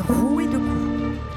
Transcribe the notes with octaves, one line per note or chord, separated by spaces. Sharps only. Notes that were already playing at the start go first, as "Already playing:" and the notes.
A#3 D4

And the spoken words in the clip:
roué de coups.